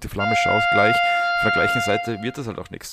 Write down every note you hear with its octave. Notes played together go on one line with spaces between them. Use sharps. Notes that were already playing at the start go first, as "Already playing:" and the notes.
F5 F6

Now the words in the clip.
die Flamme schaust, gleich von der gleichen Seite wird das halt auch nichts.